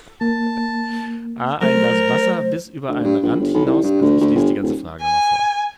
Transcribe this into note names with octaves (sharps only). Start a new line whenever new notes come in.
A#3 A5
F#3 A3 A#4 C5
D2
G2
A#1
G1
B1
C2
G2
D2
D2
G1
D#1
G#5